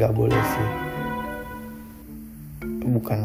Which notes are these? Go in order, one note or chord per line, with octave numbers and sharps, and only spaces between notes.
D#3 F#3 C4 B4